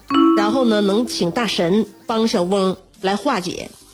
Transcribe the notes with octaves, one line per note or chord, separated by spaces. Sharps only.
C#4 E4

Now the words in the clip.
然后呢能请大神帮小翁来化解，